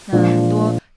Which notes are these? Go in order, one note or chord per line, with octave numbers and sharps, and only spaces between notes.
A#2 F3 G#3 D4